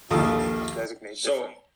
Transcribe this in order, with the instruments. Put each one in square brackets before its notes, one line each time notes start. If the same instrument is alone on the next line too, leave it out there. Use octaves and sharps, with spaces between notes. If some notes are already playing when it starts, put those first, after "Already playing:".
[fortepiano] A#1 D#2 F4 A4 D#6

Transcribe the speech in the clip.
designate So- different,